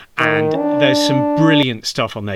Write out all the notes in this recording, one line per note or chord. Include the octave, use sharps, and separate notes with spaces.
D#3
D4